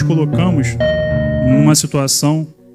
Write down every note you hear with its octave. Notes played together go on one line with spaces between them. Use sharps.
D3
E1 A#2 A#3
A#1 D#2 D#5
E1 D2
C3 A3